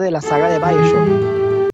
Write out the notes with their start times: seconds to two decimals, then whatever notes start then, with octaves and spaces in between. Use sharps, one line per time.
0.22 F#4 A4
0.37 D4
0.50 D4
0.64 E3 G#4
0.78 E3
0.93 G3
1.07 A2 G4
1.22 A3
1.36 A2
1.50 A3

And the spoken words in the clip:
de la saga de Bioshock.